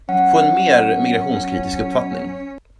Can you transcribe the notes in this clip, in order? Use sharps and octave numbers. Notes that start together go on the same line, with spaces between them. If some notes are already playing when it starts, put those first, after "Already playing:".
F#3 C#4 F#5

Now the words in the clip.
få en mer migrationskritisk uppfattning.